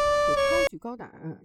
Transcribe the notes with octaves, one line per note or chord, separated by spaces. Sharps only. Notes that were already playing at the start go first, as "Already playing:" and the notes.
Already playing: D5
C#5